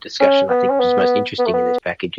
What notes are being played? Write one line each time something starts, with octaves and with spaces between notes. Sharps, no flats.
C#4
B3
C#4
B3
B3
A3
B3